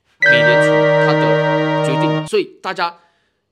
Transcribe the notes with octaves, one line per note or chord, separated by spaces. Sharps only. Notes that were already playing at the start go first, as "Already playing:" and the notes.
D#3 A#4 D5 G6 B6